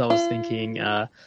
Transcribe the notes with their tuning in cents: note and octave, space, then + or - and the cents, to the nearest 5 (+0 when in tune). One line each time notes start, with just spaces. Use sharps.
F4 -45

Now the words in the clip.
I was thinking uh,